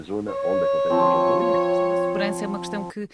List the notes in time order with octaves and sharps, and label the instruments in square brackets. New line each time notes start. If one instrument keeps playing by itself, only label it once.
[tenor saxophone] C#5
[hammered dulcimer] F3 C4 C5